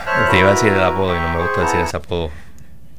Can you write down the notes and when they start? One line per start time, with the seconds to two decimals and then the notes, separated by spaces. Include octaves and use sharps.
0.06 C5 C#5 E5 A5 F6 F#6
0.28 E4 F#4 A#4 B4 A#5
1.08 E5 G5 A#5 C#6
1.38 G#4 C5 C#6
1.61 B3 E4 F#5 A5 A#5